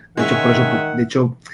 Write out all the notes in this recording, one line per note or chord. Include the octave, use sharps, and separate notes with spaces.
D#3 G#3 C#4 E5 F#5 G#5